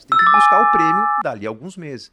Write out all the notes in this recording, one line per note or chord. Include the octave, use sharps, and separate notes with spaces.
E6
A6
D6
G#5